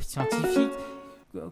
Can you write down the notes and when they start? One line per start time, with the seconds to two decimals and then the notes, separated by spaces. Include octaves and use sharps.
0.20 A4
0.32 A#3
0.44 F#4
0.56 C#4